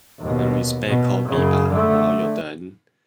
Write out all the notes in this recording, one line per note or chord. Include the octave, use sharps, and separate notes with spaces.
D#2 B2
B2
F#2 C#3
D3 A3